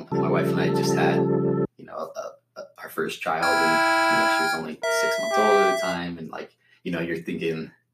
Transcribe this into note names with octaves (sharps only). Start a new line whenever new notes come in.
C#3 F3 G3 A4
E4 G5 F6 G#6
A#4 E5
G4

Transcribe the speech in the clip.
my wife and i just had you know a, a, our first child and you know she was only six months old at the time and like you know you're thinking